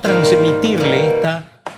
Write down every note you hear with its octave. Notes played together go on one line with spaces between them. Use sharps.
G#2 D#3 G3 A#3 F4
B2 G3 A#3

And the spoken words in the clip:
transmitirle esta